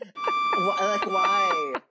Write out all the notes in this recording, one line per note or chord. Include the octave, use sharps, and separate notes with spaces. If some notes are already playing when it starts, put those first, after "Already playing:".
D6
D6